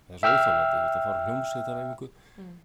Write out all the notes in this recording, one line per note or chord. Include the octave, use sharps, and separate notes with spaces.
E5 G5 E6 F6